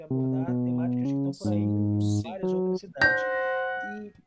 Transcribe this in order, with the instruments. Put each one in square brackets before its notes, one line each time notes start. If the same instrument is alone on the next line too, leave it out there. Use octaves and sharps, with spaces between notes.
[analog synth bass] C3
B2
C#3
G#2
F#3
[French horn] C5 [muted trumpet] F#5 [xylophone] G6 [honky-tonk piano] A#6